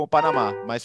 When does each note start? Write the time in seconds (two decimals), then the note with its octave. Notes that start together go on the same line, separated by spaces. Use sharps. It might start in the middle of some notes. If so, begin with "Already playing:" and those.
0.17 A#5
0.25 B4
0.34 G4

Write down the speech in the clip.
o Panamá, mas